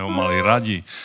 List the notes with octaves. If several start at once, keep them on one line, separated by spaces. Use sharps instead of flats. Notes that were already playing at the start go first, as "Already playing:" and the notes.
E4
C#4
C5